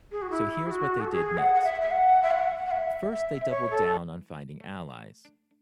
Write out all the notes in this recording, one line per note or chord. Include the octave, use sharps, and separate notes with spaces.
G#4
F#4
E4
G#4
F#4
A4
G#4
F#5
F#5
E5
E5
F#5
E5
F#5
F#5
E5
E5
C#5
A4